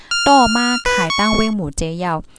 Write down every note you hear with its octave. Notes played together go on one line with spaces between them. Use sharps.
F6
B4
C#6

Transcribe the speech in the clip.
ต่อมาขายตั้งเวหมู่เจยาว